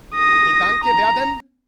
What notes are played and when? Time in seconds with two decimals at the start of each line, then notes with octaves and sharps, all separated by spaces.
0.15 D#6 A#6
0.84 A#5